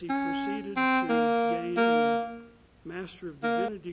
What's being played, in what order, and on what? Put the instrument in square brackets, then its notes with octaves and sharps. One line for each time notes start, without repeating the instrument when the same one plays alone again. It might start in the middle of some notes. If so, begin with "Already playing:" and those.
[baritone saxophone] C#4
C4
A#3
A#3
A#3